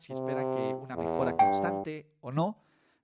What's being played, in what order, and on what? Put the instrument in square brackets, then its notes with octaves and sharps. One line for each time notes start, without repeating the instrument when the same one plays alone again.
[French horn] C3
E2
[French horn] G2 [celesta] G5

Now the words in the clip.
Si esperan que una mejora constante o no.